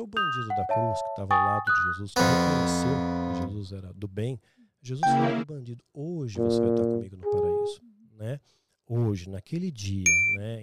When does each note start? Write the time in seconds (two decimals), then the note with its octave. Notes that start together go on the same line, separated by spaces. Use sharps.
0.17 D#6 G6 F7
0.50 F#5
0.69 C#5 E5 A5
1.31 G5 G#5 C#6 D#6 A6
1.67 D#6 F#6
2.16 F2 B3
5.03 C#3 A#3 E4 G5
6.38 A#2
7.24 G#4
10.06 D7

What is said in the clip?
o bandido da cruz que estava ao lado de Jesus, que reconheceu que Jesus era do bem, Jesus fala para o bandido: hoje você vai estar comigo no paraíso, né? Hoje, naquele dia, né?